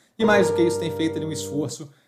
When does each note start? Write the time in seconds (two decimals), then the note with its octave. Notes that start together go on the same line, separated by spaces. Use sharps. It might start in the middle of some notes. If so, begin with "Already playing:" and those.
0.20 G2 A#4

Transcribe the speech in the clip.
E mais do que isso, tem feito ali, um esforço